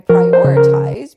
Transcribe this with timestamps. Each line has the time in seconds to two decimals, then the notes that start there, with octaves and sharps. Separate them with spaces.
0.09 F3 A#4
0.33 C5
0.44 C#3
0.57 A#4